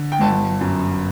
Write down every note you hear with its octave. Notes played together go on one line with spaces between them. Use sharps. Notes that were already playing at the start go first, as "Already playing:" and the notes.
Already playing: D3
G5
G1 A5
F#2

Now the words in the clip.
嗯